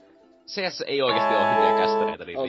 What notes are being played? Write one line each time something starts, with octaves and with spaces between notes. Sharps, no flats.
G#3 E4 C#5 G#5 A5
A4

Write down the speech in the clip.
CS ei oikeasti ole hyviä kästereitä niin okay.